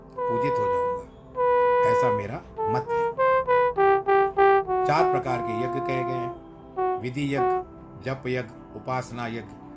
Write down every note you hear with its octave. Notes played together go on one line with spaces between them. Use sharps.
B4
B4
A4
A#4
C5
B4
G4
G4
G4
F#4
F#4
F4
F#4
F#4